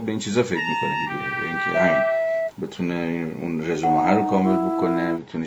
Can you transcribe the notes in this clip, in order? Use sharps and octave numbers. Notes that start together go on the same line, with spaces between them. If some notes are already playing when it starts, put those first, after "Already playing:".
A5 A#5
G4
E5
D#4 F#5
E4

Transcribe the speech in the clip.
به این چیزا فکر می‌کنه دیگه. به اینکه همین بتونه اون رزومه رو کامل بکنه بتونه